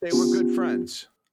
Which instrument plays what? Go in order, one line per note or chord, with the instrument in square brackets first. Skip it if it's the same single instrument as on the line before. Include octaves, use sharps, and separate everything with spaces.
[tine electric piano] B3 C#4 F4 G4